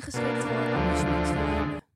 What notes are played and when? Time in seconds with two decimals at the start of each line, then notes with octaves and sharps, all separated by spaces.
0.14 B2 A#3 D4
0.45 B2 A#3 D4
0.75 D2 D3 F3
1.06 D2 D3 F3
1.36 D2 D3 G#3